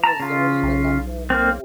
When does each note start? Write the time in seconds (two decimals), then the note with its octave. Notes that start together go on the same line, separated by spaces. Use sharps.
0.04 A5 A#5
0.20 C#3 F4
0.63 B1
1.30 A#3 C4